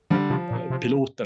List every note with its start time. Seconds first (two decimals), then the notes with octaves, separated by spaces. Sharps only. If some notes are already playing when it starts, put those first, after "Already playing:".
0.10 D3 F3 G3
0.30 C3 F3
0.51 A#2
0.70 C3